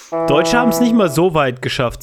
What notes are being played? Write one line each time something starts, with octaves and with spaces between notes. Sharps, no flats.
E3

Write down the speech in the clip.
Deutsche haben es nicht mal so weit geschafft.